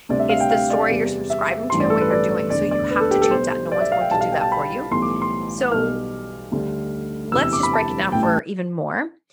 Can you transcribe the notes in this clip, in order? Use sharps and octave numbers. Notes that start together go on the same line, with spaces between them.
D2 C3 G3 D5
E5
F5
G5
F5
D5
E2 C3 G3
E5
A1 G2 E3 G3 C6
D5
A4
B4
D5
E1 D2 D3 D5
D5
B4
A4
G4
A4
B1 B2 G3 C5
D5
E5
F5
G5
B1 B2 G3 A5
F5
G5
A5
B5
B1 A2 E3 G3 C6
D6
C6
B1 B2 G3 F6
D2 D3 G3
E1 D2 C3 E3 E6
E6
D6
B5
A5
A1 A2 E3 G3 G5
A5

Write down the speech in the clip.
It's the story you're subscribing to and what you're doing. So you have to change that. No one's going to do that for you. So let's just break it down for even more.